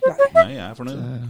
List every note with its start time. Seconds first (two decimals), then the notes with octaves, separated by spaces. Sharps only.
0.02 C5
0.19 C#5
0.35 E5